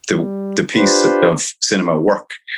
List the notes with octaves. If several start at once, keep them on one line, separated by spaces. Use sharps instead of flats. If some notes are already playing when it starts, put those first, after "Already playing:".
G3
D4 F4 G4 B4 C5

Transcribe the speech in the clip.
the, the piece of cinema work.